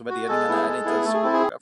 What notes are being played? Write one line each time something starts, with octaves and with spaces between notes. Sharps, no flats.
F#4
G#3 A4
B3 E4 G#4
G#3
B3 E4 G#4
A3 A4
G#4
C4 E4 A4
G#4